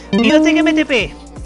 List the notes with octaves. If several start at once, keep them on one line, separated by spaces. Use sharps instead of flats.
G3
A#3
A3
D#4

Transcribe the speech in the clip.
Videoteca MTP.